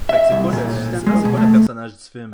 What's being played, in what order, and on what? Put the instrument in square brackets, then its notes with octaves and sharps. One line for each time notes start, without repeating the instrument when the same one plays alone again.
[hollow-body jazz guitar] E5
C2
A#2
G#3
B2
A3